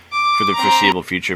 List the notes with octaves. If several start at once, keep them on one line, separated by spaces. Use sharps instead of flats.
D6
C4 A#5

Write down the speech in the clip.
for the foreseeable future.